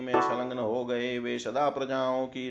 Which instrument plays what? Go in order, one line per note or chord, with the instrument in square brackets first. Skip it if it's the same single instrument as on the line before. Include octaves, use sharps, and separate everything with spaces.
[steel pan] E4 F#4 A4 D5 A5